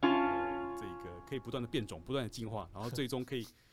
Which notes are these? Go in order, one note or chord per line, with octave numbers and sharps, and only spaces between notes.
C#4 F4 A5